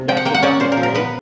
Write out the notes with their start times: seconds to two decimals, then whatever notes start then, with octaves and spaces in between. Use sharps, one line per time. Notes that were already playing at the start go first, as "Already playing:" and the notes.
Already playing: C3
0.08 F3 G5
0.17 F#5
0.25 A#3 G5
0.34 F#5
0.42 C#4 D5
0.60 A#2 C5
0.72 A#4
0.77 F3
0.83 A#4
0.95 B3 B4